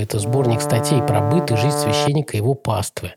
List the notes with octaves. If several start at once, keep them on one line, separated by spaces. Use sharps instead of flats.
D3
D3